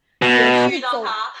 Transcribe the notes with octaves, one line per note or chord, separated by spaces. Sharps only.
B2